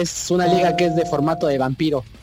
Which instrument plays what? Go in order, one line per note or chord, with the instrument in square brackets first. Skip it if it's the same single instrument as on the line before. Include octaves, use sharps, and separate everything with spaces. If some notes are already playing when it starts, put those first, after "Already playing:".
[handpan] D#3 F3 B4 [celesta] F5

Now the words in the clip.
es una liga que es de formato de vampiro,